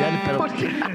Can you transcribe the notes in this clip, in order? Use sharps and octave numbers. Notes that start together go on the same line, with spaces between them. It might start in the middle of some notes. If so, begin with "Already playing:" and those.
Already playing: F#3 G3 A3
G3 B3
C4 E4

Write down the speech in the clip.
ya pero,